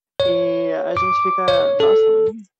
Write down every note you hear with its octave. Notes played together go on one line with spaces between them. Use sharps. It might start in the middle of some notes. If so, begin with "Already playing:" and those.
C#5
D6
C#5
A4